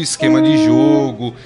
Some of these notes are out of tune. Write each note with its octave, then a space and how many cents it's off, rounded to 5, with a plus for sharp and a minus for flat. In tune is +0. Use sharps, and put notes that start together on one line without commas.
D#4 +15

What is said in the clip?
esquema de jogo,